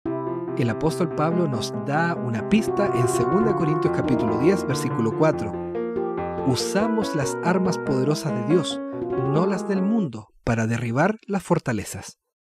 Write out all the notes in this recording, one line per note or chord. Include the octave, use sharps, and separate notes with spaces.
C3 E4
F3
C3
C3
C3
C3
G#3
C3
G#3
C3
G#3
C3
C3 F4
F#4
C3 F4
F#4
F4
C3 F#4
F4
F3 F#4
F4
D3 F#4
F4
F#4
F3 F4
F2
D4
A#3 D#4
E4
F4
F2 F#4
A#3
D3
D3
F3
F2
F3
A#3
F3 G4
F2
F3 A4
A#3
E4 B4
C#4 B4
B2 A#4
G#3
B2 A#4
G#3
E4
G#3
C#4
C#4
B2
F4
C#4 F#4
G4
G#4
G#3 A4
G#3
C#4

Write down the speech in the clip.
El apóstol Pablo nos da una pista en 2 Corintios capítulo 10 versículo 4. Usamos las armas poderosas de Dios, no las del mundo, para derribar las fortalezas.